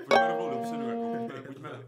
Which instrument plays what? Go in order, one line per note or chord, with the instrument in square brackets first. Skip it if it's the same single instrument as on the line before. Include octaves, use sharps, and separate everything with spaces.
[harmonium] A#3 [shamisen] C#5 D#5 G5